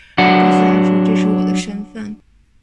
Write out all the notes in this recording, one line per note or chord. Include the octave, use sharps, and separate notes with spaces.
F#3 D4 F#5